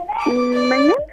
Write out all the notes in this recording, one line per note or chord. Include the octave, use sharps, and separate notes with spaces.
D6
D5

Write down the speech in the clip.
Mm, ¿Mañana?